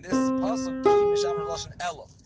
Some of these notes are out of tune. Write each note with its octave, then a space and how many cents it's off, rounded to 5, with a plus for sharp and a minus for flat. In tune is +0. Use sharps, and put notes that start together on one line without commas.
C4 +0
G#4 -20